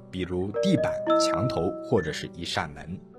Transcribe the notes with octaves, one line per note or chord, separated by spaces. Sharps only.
A#4 D5
D#5
E4 D#5 E6
A6